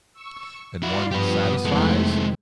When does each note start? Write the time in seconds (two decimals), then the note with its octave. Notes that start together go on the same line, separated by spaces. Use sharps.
0.13 C#6 E6
0.83 E4 F#4 D5 F5 C6
1.11 G2 F3 B3 G4 B4 D#6
1.65 F2 C3 D#3 G#3 A3 E4 A4